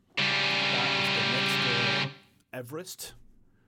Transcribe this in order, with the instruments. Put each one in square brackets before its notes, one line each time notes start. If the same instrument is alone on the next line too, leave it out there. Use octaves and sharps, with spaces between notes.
[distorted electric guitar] C#3 G3